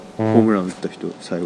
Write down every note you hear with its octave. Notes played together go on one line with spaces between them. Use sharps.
A2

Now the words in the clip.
ホームラン打った人最後。